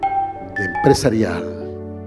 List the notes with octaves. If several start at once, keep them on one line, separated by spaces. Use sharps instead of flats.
G5
A6
G#5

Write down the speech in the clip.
empresarial,